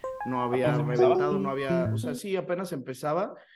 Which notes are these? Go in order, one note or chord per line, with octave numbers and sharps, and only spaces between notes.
C5
G#5
D3
F#4
F#4
G3
C#6
F3
A2
B3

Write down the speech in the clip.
no había reventado, no había, o sea, sí, apenas empezaba.